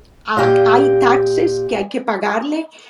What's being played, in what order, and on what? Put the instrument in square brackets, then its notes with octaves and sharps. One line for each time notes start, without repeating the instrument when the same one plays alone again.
[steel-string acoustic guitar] A#2 G4 D#5 F5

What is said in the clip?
ha- hay taxes que hay que pagarle